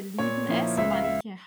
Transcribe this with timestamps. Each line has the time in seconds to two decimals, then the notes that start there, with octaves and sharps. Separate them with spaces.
0.18 A#2 C#5
0.49 F3 A#3 E4
0.77 C#2 E5
0.90 F5
1.04 E5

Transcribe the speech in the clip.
lieben es, manche